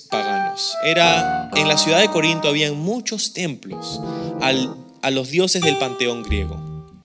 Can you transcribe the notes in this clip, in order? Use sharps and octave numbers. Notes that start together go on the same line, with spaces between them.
G4 G5
E5
A#1 D#2 F5 F#5
G2 D#4 G4
E3 A#3 G#4
D3 D#3 A3 G#4
E3 F3 E4 G4 B4
D#3 F3
D#4 A#4
G#3 D4 G4
G4 D6
D#2